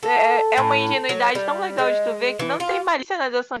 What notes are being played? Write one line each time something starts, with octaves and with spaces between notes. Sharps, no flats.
A4
A2
F#3
G3
G#3
E3
F4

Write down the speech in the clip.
É, é uma ingenuidade tão legal de tu ver que não tem malícia nas ações